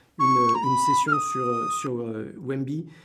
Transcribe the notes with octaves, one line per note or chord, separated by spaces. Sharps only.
C#6
A#5
B5
F6
D#6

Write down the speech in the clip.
une, session sur, sur euh, Wemby